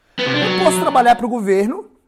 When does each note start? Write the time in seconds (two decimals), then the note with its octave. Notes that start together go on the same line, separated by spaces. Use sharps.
0.19 B3
0.26 C3
0.34 D4
0.42 F#3